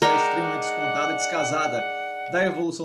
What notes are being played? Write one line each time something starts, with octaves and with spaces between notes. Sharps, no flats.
G#3 D4 D#4 A#4 F#5 G5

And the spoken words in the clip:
está extremamente descontada, descasada da evolução